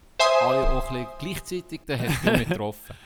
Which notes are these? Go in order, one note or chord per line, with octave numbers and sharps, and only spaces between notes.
C5 E5 G#5 C6 D#6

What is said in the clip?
alle auch ein bisschen gleichzeitig, da hast du mich getroffen.